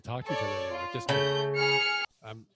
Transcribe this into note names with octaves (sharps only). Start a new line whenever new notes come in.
A4 C#5 D5
F4
C#3 A3 G6
G#4 F6 C#7